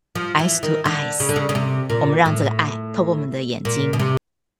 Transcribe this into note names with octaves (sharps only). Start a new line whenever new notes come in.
F3
E3
D#3
D3
C#3
D3
C#3
C#3
C3
A#2
A2
A#2
B2
C3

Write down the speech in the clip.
，eyes to eyes，我们让这个爱透过我们的眼睛